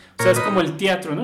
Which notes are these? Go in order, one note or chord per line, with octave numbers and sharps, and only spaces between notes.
A#2 A#4 C#5
B4 D#5
D#4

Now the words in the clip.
sea, es como el teatro, ¿no?